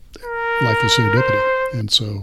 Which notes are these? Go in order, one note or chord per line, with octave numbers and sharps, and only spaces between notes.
A#4
C5